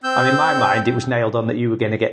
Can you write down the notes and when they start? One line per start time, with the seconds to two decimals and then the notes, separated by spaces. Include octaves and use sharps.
0.04 C4 E6 G6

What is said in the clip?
I mean, in my mind, it was nailed on that you were going to get